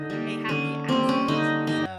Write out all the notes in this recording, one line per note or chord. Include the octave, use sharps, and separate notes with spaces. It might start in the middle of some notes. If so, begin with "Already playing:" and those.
Already playing: D3 D#4
G3 A#3
D3 C#4
G3 A#3 C4
C#4
D3 D#4
G3 A#3 D#4